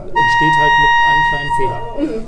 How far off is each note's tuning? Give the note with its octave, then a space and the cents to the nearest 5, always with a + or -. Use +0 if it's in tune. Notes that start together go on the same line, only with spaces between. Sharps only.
A#5 +15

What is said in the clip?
entsteht halt mit einem kleinen Fehler.